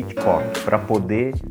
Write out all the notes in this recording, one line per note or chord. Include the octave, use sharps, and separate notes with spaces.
A2 F#3 A3 C#4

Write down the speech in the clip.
Hitchcock para poder